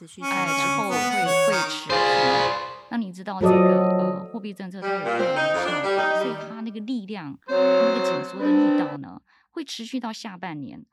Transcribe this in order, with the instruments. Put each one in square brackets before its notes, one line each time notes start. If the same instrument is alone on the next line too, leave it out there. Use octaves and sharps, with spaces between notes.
[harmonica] C#4
C#4
B3
F#5
C#5
D#3
[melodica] F4 G#4 [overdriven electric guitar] C5 D5
[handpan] F3 F#3 A4 D5 D#5
[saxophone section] G3
A#2
C4
D#4
F2
D4
G3
D#4
G3
[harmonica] F#3 C5 [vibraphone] C4 [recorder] C#5
[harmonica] C4 B5 [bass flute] D4 [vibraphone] B4 [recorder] D5